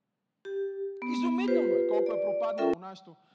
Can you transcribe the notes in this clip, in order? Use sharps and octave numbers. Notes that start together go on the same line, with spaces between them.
G4
B3
F4 G4 B4 C5
D5
C#4 F4 A4 A#4 E5 G5